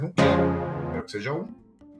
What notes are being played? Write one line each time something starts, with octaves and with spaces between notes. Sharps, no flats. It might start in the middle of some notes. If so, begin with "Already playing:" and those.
F2 C#3 F3 G#3
E2